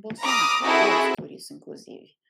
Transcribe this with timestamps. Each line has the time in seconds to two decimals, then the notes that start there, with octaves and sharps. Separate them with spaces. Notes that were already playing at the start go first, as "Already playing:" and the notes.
0.21 A#5 B5 D6 D#6 F6
0.64 C4 D#4 E4 F#4 G#4 A4